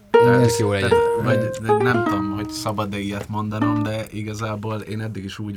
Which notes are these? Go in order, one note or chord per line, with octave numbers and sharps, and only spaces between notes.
A#4
A#4
C5
G#4
G4
F4
D#4
D4